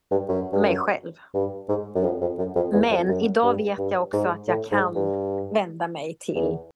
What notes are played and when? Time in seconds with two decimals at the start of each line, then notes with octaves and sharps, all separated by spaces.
0.11 G2
0.29 F#2
0.52 G2
0.63 F#2
1.34 G2
1.69 G#2
1.95 F#2
2.03 F2
2.21 F2
2.38 F#2
2.56 F2
2.73 E2
2.91 F2
3.09 F#2
3.43 G2
3.78 G2
4.13 G#2
4.48 A2
4.71 G#2
4.95 G2
6.35 E2